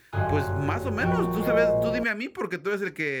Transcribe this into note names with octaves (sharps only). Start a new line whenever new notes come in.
G1 F#2 G#5 C6 D#6 F#6
A#1 F#4 G5 C#6
G#3 A#3 C5